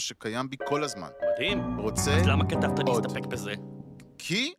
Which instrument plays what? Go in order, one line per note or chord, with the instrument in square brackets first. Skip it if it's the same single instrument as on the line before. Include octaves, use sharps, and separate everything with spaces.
[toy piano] G#4 C#5 F5
D5 F5
[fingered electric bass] A#1 B2 B3 [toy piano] A5 D6
[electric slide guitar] F#2 [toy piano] A5
[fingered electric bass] A2 E3 G3
[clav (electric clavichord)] C#3 G3 G#3 B3 D#4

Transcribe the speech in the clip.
שקיים בי כל הזמן. מדהים. רוצה אז למה כתבת עוד. להסתפק בזה? כי